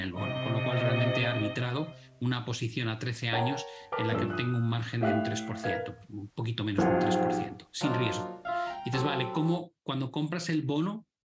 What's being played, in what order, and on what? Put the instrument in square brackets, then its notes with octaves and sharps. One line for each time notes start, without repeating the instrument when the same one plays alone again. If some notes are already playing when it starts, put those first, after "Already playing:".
[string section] C3 D#5
[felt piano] A#4 C#5 F#5 G5 A5 A#5
A#4 B4 A5 D6 F6
G2 F3 E6
D#6 F#6
A2 G4 E5 F5 F#6
A#4 B4 F5 G#6
[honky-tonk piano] B1 F2 [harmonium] G#2 G4 [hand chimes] C5 F#5
[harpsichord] F3 F#3 A#3 D4 D#4 F4
F4 E5 F5
G5 A#5
F#3 C4 G4 A4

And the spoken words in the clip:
el bono, con lo cual realmente he arbitrado una posición a 13 años en la que obtengo un margen de un 3%, un poquito menos de un 3%, sin riesgo. Y dices, vale, ¿cómo cuando compras el bono